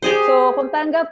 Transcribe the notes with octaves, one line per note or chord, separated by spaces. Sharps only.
G4 G#4 C5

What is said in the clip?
So kung tanggap